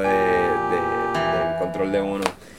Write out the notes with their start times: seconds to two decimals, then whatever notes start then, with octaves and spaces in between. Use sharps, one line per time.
0.04 A#2 G4 G#5
1.14 E3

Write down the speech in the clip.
de, de- del control de uno